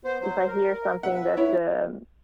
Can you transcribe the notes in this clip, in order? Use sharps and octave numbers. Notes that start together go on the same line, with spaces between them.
B3 C5
F#3 C5
A#4
B4 E5 F#5
E4 C#5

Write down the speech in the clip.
if I hear something that um,